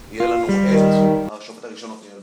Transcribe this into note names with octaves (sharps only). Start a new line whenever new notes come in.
F4
G3
D#3